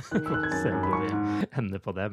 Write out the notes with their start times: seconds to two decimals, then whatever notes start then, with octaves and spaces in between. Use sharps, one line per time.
0.11 D#3 F#6
0.26 E6
0.31 D#3 F#6
0.43 G#6
0.51 F#2 A6
0.72 F#2
0.83 B5
0.93 G#2 C#6
1.12 G#2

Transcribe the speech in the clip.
får vi se hvor vi ender på det.